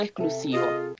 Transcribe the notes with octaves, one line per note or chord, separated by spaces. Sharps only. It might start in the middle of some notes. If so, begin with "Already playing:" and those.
C3 A4 E5
F4 G#4 D#5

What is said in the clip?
exclusivo.